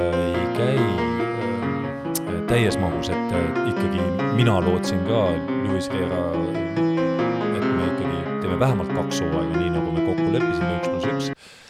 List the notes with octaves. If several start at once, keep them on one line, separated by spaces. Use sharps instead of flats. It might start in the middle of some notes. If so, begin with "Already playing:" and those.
Already playing: F3
C4
A#2
G#3
A#2
A#3
A#2
A#3
C#3
C#4
E3
G#3
A#2
C#4
A#2
A#3
C3
F4
G3
C4
C#3
F4
G3
C#4
C3
C#4
C3
C#4
C3
C#4
E3
E4
E3
C4
A#2
G#3
C3
C#4
C#3
G#3
C3
G3
C#3
C#4
E3
F4
E3
E4
E3
F4
F3
C4
C#3